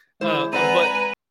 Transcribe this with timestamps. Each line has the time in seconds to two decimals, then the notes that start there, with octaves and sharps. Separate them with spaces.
0.21 E3 G#3 E4 C5
0.53 C4 B4 D5 F#5 G#5 A#5 D#7